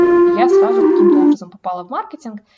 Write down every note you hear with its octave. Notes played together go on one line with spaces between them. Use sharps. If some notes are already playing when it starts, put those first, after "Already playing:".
Already playing: F4
G4
G4
D#4
F4
D4